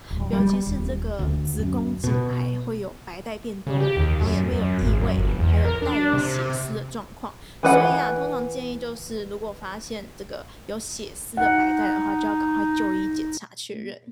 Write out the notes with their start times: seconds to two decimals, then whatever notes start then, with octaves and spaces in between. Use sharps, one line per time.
0.10 D1
0.33 G3
0.67 D#1
1.19 D2
1.59 F#2
2.04 B2
3.67 C#3
3.80 G4
3.97 D#2
4.21 F#2
4.53 F#2
4.81 G#1
5.00 F#2
5.18 G1
5.39 E2
5.65 A#4
5.82 D4
6.13 C3
7.63 E3 B4 F#5
11.37 D#4 F#5